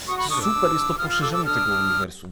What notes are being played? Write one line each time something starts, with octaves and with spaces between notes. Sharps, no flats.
F#4 C#6 D#6
B5 C#6
D4 C#6 D#6
D6 E6
D4
D4
F4 D#6 F6
D#6 F6
A4 D6 E6
D6 E6
D4 D#6 F6
D4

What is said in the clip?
super jest to poszerzenie tego uniwersum.